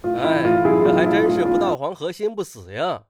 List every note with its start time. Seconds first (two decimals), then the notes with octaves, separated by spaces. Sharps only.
0.04 A2 F4
0.24 E3 E4
0.44 A2 F4
0.64 B1 E4 G#4
0.81 E4
0.85 B1 F4
0.99 F4
1.05 A2 E4
1.26 A2 F4
1.45 A2 F4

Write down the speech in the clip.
哎，这还真是不到黄河心不死呀！